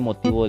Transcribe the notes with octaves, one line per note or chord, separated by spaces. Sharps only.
B3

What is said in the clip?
motivo